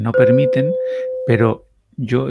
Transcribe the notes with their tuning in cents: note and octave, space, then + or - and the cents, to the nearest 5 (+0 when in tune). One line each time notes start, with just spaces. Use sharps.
C5 -35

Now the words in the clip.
no permiten, pero yo